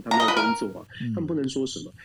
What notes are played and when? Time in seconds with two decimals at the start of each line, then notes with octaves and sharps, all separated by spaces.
0.11 A#5
0.20 D#5
0.28 B4
0.37 A#4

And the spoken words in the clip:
他们要工作啊，他们不能说什么。